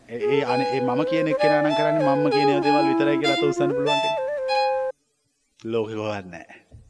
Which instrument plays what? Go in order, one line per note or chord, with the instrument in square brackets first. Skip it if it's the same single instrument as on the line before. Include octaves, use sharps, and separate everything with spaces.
[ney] G#4
A4
[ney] B4 [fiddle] G#5
[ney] B4
C5
C5
[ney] D5 [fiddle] G#5
[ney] E5 [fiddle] A5
[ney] C5 [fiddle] G#5
[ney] B4
[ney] G#4 [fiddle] G#5
[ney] G#4
F4
[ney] D4 [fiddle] G#5
[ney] E4
[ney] E4 [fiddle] F5
[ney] E4
F4
F4
B4
[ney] E5 [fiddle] A5
[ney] C5
D5
C5
[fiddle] G#5